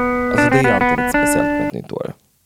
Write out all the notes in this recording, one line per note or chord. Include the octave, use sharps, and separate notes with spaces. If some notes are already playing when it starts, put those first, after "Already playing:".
Already playing: B3
D4
C4
B3
B3
B3
D4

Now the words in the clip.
Alltså det är ju alltid lite speciellt med ett nytt år.